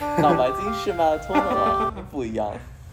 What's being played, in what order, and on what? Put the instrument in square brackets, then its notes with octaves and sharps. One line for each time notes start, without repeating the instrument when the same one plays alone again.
[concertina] D4
G4
G4
F5
F5
F5
D5
G4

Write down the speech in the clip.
脑白金是 melatonin 啊，不一样。